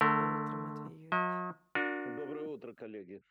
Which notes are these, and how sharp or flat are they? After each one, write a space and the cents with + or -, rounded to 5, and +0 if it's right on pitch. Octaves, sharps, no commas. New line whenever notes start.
D3 +15 A3 +0 A#4 -15
F#3 -45 D#5 +45
D4 +0 F#4 -35 A#4 -5